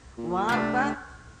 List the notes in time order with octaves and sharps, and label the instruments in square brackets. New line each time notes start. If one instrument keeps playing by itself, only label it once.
[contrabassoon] A#2
[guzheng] C3 D4 [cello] A3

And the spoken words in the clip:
വാർത്ത